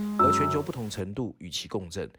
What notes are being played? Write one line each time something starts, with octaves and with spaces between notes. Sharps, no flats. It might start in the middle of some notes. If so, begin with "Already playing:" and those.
Already playing: G#3
F#2 E6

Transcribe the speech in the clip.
而全球不同程度与其共振，